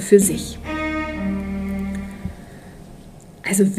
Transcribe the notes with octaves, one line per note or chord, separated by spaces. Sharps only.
D1 F2 A#3
D#4
G3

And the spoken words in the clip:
für sich. Also